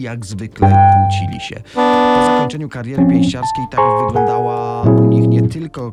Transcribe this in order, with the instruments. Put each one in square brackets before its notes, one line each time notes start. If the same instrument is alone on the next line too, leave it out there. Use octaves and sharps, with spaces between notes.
[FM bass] G2 [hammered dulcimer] G5
[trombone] B3 [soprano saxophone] D4
[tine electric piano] F3 C4 C#4
A5
G#4 C5 G#5 A#5 C6 C#6
G#4 A#4 F#5 G#5
A#2 F#3 C4 E4 G#4